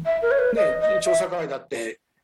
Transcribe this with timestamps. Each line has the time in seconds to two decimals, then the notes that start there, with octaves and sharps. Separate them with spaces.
0.06 E5
0.22 A#4
0.31 C#5
0.39 B4
0.56 D#5
0.81 D#5
1.06 E5